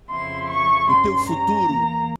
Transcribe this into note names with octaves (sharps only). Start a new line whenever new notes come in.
F2 C#3 F3 C4 E4 C6
C#6
G2 G3 C#4 C6
A#5
E2 E3 A#3